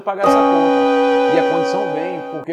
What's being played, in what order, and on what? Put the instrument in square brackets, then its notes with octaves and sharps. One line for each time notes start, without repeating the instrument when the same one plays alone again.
[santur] C#4 D#5 [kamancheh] B4 G5